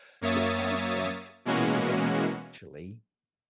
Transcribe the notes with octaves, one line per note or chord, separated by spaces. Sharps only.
F#2 A#3 C#5 E5 D#6 A6
B2 E3 G#3 A#3 C#4 F#4